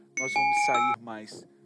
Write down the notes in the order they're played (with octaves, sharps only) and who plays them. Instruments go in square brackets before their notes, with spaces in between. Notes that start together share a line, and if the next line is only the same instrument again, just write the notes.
[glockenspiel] C#7
G#5
D7
E6